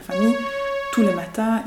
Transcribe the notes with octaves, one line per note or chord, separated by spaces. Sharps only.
C#5